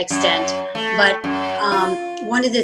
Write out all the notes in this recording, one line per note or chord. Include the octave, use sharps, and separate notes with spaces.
F#2
A3
F#2
F4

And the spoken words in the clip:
extent. But um, one of the